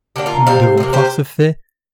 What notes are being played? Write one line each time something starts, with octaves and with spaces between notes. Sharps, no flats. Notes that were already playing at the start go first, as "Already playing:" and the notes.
D3 A#3 D4 G4
F4 A#4
C3 G3 C4 C5 F5
C3 F3
A#3
G4 C5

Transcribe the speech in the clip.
Nous devons croire ce fait.